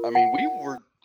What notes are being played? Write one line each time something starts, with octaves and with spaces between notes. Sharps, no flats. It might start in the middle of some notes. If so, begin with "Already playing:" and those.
Already playing: F4 A#4
F#5